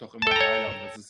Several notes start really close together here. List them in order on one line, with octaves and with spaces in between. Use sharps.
A5 A4 G5 A#5 C#5